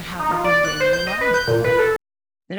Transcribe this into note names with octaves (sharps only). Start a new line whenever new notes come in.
D#4
F4
D5
F#6
C5
G6
D#5
B4
G6
A#2
B4
A4